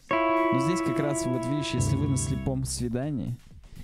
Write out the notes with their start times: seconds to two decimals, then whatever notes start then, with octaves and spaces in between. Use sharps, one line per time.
0.11 E4 F4 C#5
1.77 D2 G2 C3
2.34 C2